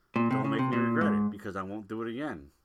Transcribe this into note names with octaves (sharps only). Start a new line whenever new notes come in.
A#2
C3
C#3
C3
A#2
G#2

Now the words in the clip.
Don't make me regret it because I won't do it again.